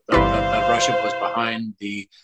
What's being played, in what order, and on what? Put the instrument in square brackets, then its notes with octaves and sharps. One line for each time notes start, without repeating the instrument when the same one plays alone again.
[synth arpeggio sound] G1 B4 D5 [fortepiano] C3 E3 [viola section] C5 [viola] F5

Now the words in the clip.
that, that, that Russia was behind the